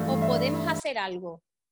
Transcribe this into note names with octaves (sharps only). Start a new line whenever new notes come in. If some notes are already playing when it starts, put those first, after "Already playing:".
Already playing: G2 E3 A3 F5
E5